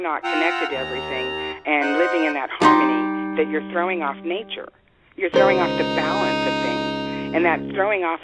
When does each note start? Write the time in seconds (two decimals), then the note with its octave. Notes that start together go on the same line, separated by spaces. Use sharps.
0.24 F4 F#5 G5 A#5 E6
0.70 D#2 A#5
1.80 D#4 C5 F#5
2.62 G3 D#4 C6
5.34 C#2 D#3 D#4 C5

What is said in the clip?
not connected to everything and living in that harmony, that you're throwing off nature. You're throwing off the balance of things. And that throwing off